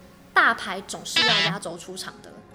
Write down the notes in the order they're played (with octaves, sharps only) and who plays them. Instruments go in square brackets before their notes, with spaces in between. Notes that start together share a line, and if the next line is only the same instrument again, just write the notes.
[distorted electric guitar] E4
A4
E3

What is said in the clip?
大牌总是要压轴出场的，